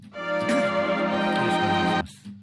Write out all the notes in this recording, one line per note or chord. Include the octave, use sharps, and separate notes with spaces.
F3 G#3 C4 D#4 D5 F5
D#5 G5